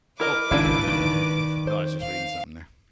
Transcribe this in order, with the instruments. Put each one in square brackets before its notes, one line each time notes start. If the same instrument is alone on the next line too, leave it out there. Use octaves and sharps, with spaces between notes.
[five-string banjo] E4 A#4 D#5 [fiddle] B4 D6
[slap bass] G#1 C#3 [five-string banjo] D4 E4 F5
[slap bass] D#3
[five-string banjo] C5
[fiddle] F5